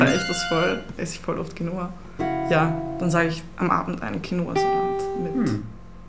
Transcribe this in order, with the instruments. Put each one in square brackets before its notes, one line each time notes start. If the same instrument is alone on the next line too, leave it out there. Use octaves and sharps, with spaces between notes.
[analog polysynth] F5 F#6
[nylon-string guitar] C#3 E4 F#4
[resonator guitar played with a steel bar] G4